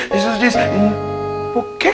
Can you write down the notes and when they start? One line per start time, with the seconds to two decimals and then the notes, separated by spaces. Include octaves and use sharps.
0.11 C#5 G#5
0.54 G1 G#2 G#4 D#5 F5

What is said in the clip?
Jesus diz: Por que,